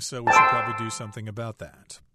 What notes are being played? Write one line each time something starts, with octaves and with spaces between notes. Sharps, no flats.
G5 A5 C6 E6